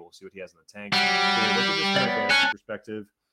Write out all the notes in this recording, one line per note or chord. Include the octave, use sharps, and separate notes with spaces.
F#3 G3 F#5
B3 C#5 D5
C#4 A5 F#6